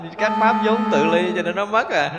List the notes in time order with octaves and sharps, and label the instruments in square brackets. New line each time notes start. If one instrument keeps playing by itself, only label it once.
[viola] G#3 A3 [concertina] A4 D#5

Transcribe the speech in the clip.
các pháp vốn tự ly cho nên nó mất à.